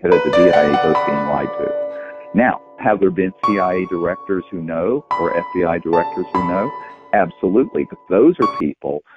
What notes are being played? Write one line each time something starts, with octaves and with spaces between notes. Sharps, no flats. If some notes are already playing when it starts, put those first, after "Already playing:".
B4
D5
F#5
F#5
B5
C#6
B5
A5
B5
C#6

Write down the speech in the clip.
head of the DIA, both being lied to. Now, have there been CIA directors who know, or FBI directors who know? Absolutely. But those are people